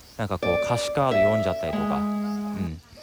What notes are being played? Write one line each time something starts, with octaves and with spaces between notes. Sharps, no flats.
D5
E5
G#3